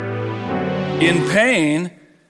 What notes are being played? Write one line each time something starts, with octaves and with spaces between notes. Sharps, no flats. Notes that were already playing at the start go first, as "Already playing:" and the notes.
Already playing: A2 G3 B3
F#2 D3 F#3 C4 F#4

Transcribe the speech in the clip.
In pain,